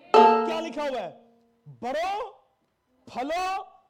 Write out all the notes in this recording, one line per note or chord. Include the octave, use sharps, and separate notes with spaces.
A#3 A4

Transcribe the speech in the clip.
کیا لکھا ہوا ہے؟ بڑو پھلو